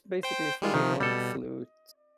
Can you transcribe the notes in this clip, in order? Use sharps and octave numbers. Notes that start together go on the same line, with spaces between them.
C5 G5
G3 G#3 F4
C3 D#3 F3
B2 G3 A4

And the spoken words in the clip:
basically flugelhorn, flute,